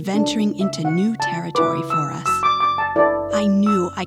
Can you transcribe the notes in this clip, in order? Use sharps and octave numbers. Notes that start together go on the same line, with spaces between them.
D4 A4
E5
F#5
A5
E4 B4 D6
E6
E6
D6
D6
A5
E4 A4 D5
D5
E6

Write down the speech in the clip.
venturing into new territory for us. I knew I